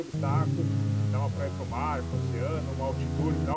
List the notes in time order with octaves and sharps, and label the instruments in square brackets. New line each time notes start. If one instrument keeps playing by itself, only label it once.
[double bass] G#2 [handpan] D#3
[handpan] C3
C#3
[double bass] G#2
F#2
E2
[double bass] F#2 [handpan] C3
[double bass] E2
[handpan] C#3
D#3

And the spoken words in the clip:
obstáculo, me dá uma pro aí para o mar, para o oceano, uma altitude, me dá